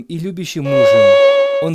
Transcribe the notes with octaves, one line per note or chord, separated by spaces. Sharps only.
C#5